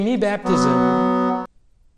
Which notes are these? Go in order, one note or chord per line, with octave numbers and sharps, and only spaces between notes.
F#3 B3